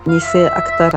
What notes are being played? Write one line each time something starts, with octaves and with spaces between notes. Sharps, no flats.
F5
E5
E5